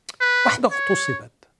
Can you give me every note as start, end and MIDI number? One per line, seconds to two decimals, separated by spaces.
0.21 0.55 71
0.71 1.17 73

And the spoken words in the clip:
واحدة اغتصبت.